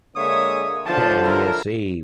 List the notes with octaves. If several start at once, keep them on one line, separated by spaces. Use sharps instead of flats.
D3 G#3 A#3 C#5 E5 D#6
B1 D3 F3 A5
E4 A#4